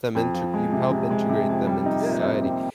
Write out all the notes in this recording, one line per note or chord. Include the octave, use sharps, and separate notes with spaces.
F2
F3
G#3
C3
C3
G#3
C3
F2
G3
D#4
A#2
C4
C4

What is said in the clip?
them. Inter- you help integrate them into Yeah. society.